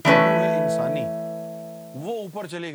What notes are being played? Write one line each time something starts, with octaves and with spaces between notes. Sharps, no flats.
E3 A3 C#4 B4